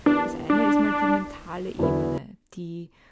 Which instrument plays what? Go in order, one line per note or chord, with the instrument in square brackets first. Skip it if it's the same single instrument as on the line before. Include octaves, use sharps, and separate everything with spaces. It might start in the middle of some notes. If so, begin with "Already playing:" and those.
[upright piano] E3 B3 E4 G4 A#4 [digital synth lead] D4
[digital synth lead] D4
[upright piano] E2 D3 F#3 B3 E4